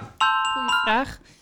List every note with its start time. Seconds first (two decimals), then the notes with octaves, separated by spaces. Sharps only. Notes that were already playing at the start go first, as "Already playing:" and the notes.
0.21 A5 C6 E6 G6 F7
0.45 F7
0.68 B5 F7
0.72 F6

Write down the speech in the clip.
Goeie vraag.